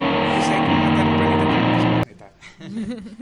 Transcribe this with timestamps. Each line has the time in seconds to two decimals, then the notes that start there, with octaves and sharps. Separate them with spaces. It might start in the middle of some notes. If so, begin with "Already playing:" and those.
Already playing: D#3 A#3 C#4
0.66 F#2 D#3 A#3
1.48 A#2 F3 C4 D#4